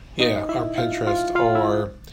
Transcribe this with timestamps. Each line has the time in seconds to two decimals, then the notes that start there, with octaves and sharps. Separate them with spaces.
0.20 D#4 D#5
0.49 E4 E5
0.78 F4 F5
1.07 F4 F5
1.35 F4 F5
1.55 E4 E5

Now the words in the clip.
yeah, or Pinterest, or